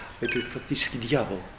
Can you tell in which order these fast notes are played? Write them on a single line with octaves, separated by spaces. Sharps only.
G6 D#7 C#7 F#6